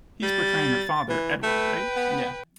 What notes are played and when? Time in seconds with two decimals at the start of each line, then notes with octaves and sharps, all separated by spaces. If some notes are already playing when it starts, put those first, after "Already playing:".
0.23 G3 A6
1.10 E3
1.43 A3 B4 G5
1.96 B3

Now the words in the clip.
He's portraying her father, Edward, right? Yeah.